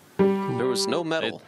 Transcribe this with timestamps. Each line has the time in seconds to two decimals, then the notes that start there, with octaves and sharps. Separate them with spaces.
0.19 G3